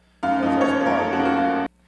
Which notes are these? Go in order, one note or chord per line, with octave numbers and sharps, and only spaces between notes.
F#2 F5
F3 A#3 D#5
F#2 C#5
C5
F3 A#3
A#4
F#2 A4
F#4
F3 A#3
F#4
F#2 F4